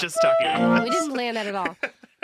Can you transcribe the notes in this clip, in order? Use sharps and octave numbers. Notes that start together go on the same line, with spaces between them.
E5
G5
A#2 F3 A#3 F5
F5
E5